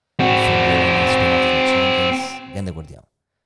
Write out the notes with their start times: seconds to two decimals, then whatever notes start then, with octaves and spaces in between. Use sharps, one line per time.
0.20 C4 F#4